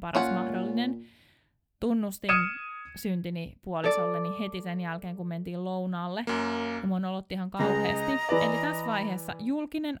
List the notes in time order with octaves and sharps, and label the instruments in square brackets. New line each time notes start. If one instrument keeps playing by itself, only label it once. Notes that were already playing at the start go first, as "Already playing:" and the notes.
[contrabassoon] A#2 [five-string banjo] C#4 F4 F#5
[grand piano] D#6 F6 G#6 C#7 D#7 E7
[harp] A4 D5
[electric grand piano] F#2 A#3
[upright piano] C#2 G#3 [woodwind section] D#5 A#5
[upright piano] E3 B4 D5